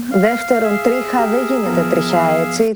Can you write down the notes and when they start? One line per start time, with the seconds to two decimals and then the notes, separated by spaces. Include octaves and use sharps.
0.12 F5
0.63 G#4 E5
1.19 G4 A#4
1.66 F3 B3 A#4
2.11 F5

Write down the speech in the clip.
Δεύτερον, τρίχα δεν γίνεται τριχιά, έτσι.